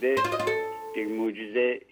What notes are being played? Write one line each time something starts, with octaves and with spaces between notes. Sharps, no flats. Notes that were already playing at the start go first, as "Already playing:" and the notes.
C5
F4
D#5
F4
A4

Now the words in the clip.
de bir mucize